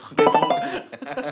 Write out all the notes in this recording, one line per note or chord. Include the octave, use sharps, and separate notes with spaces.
A4
B5
A5
B5
F5